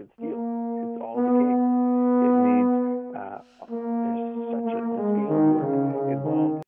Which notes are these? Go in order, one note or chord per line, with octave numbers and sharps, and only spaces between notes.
A#3
B3
A#3
A#3
A#3
G#3
D#3
C#3
C#3
D#3